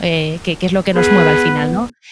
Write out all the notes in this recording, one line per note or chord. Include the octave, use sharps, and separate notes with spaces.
B3 G#4 B4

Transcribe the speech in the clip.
Eh, ¿qué, es lo que nos mueve al final, ¿no?